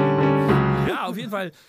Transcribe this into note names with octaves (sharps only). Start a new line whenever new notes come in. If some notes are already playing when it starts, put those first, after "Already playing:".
Already playing: D3 G3 C#4
D3 G3 C#4
C#2 C#3 F#3